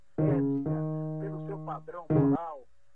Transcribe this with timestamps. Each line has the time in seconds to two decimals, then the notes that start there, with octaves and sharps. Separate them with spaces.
0.18 D#3
0.27 C#3
0.66 D#3
2.10 D#3
2.15 C#3